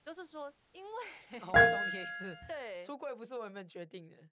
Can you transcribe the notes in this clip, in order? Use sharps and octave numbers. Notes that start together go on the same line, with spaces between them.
F5 G#6